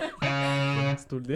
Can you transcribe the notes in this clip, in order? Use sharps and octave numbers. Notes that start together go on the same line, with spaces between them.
C#3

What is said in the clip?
Quoi? C'est tout le dé.